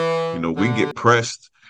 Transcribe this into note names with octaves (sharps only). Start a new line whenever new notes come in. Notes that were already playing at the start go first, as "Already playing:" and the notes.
Already playing: E3
D3